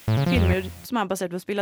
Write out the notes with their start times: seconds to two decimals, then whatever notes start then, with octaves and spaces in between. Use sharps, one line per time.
0.08 A2
0.17 C#3
0.26 F3
0.36 F2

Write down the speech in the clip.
filmer som er basert på spill.